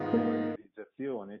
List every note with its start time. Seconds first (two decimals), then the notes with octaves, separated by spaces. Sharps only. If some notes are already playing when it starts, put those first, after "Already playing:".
Already playing: G#2 D#3 G#3 B3 F4
0.13 A#3 A#4